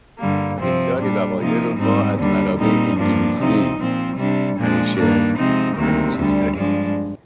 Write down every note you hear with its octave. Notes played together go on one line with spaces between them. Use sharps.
G2 D3 G3 A#3
C3 F3 C4
A#2 G3 D4
C3 F3 A#3 D#4
G#2 G3 C4 D#4
D#2 D3 G3 D4
A#2 G3 C4 D#4
G2 F3 A#3 D4
C3 F3 C4 D#4
A#2 F3 C4
C3 G3 D4
A#2 F3 G#3 D4
G2 D#3 A#3 D4
C3 F3 G#3 C4 D#4
D2 C3 D#3 G3 A#3
D2 D3 G3 D4
G2 F3 G#3 D4